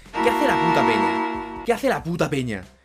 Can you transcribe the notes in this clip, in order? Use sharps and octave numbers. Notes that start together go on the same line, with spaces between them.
A#3 E4 F#4 A#4 A5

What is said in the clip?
¿Qué hace la puta peña? ¿Qué hace la puta peña?